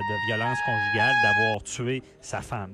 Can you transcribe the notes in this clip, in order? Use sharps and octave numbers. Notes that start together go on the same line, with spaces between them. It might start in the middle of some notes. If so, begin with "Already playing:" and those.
Already playing: A#5
G#5
G#5